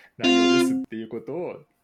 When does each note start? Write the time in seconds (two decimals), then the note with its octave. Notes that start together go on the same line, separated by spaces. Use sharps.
0.24 C4 F4